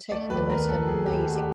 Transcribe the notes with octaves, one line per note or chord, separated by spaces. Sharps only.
A3 D5
D#2 B4
D#2 A#4
D#2 A4
D#2 G#4
D#2 G4
A3 F#4
G4